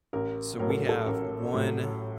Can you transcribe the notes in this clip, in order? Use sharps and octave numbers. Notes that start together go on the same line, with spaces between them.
A1 A#4
A2 F#3 A#4
A4
A4
A1 A#4
A2 F#3